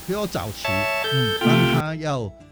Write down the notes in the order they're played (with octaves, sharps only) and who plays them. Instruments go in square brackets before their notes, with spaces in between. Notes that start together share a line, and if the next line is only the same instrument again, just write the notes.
[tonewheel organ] C#5 E5 A5
A4 G6
[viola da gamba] C3 A3 [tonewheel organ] F4 G5